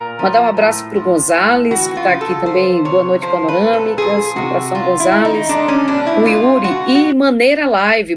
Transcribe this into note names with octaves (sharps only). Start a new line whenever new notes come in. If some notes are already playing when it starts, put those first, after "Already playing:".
Already playing: A#2 A#4
F3
A2
F3
A2
E3 F#4
F4
C#3
A4
F3 C5
C3 C#5
F3 C5
B4
A#2
A4
F3 G#4
C3 F#4
G3 F4
E4
D#3
D#4
G#3 D4
C#4
B2 D4
E4
G#3 F4
B2 F#4
F#4